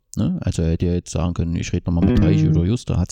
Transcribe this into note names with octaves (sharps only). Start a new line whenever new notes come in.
G2
B2
G#2
D#3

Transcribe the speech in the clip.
Ne? Also er hätte ja jetzt sagen können, ich rede nochmal mit Teich oder Juster, hat